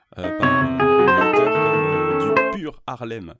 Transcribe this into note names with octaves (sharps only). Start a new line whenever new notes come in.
D#4
C3 C#5
C3
C3 G#4
F#3
C5
D#4 A4
A3 G#4
A4
D#3
D#3
D#3
C#4
A3
C5